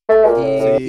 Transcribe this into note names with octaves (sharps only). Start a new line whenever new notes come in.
A3
A#2
A2
A2